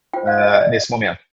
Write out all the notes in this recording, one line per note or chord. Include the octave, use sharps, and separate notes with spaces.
F4 C5 G5
F5
D#5
D#5
D5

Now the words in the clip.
uh, nesse momento.